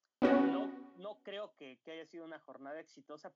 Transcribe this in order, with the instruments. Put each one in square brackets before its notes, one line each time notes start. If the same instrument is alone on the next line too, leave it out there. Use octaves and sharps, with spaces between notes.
[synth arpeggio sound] B3 C#4 F#4